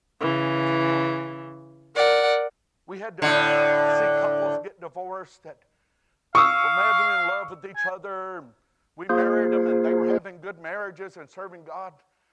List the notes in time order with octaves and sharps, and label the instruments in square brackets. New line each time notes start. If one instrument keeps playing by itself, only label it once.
[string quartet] C#3 E3
A#4 D5 F#5
[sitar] A2 D3
[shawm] F5 [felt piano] C#6 D#6 E6
[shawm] G#5
[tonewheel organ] A#3 F4 G#4 C5